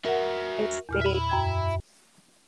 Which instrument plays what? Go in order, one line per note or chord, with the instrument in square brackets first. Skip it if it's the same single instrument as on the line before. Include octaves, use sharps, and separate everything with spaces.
[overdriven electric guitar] F#4 E5 [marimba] A#4 F#5
[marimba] E2 A#2 F6
[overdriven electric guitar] E5 B5
[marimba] F#2 G5 G#6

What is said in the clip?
Este,